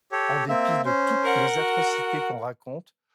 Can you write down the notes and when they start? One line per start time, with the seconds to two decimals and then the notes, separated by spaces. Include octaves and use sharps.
0.12 G4 A4 C#5
0.48 A#3 C4 E5
0.85 C#4 C5
1.24 A#4 F#5
1.58 F#4